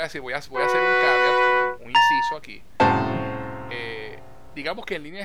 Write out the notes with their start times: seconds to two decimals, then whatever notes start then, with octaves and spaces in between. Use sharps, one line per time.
0.56 F#4 B4
1.95 A#5 A6
2.80 C2 A2 C#3 F#4 C5 A5